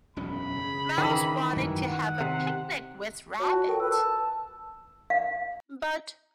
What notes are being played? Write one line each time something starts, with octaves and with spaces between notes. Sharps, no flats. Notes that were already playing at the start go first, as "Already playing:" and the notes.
E1 F#2 C#4 B5
C#3
D#3 E3
F#2 F#3
D#3 F#5
C3
F#4 C#5 A5
F4
A4 A#4 G5
B4 E6
A5 E6
F5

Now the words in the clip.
Mouse wanted to have a picnic with Rabbit. But